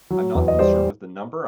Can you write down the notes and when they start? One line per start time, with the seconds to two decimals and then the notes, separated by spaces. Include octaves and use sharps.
0.10 F#3
0.35 E2
0.48 D#5
0.59 G3 C5 D5